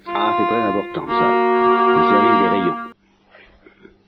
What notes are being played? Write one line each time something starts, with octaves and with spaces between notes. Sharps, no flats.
F4
A#3 F#4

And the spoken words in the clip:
Ah, c'est très important ça. Le service des rayons.